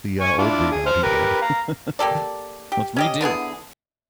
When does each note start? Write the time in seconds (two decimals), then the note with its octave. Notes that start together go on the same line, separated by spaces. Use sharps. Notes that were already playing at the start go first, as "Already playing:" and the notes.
0.21 G#5 C#6
0.38 D4 E4 F4
0.72 G#4
0.86 C5 F6
1.03 G4 A#4 B4
1.42 F5 A#5
1.99 A#3 G4 A4 D5
2.72 G4
2.97 C#4 G4 D#5
3.21 D3 B3 E4 G#4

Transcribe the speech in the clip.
the uh, old readout he did. Let's redo.